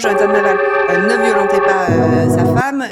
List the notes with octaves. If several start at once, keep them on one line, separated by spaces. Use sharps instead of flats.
G4 G#4 C#5 G5 A5
G#2 B2 D#3 B3 E4 F#4